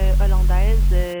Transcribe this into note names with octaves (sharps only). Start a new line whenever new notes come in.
F#1